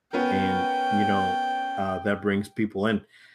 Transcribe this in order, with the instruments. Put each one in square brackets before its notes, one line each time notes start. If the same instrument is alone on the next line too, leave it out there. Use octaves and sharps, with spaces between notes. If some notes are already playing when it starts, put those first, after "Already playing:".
[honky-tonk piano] B3 C#4 A#4 [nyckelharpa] G5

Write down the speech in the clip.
and you know uh, that brings people in.